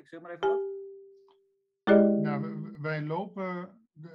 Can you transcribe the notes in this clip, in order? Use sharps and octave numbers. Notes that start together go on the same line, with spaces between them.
G4 G#5
G#3 E4 G4 G#4 D5 D#5